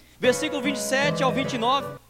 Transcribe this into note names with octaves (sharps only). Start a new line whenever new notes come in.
C#3 B4 C#5
G#3
E3 C5 D5
D#5
D5
C#3 B4 C#5
D5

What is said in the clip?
versículo 27 ao 29,